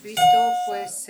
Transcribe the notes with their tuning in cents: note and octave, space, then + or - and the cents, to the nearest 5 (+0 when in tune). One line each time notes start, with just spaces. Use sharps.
F#5 -45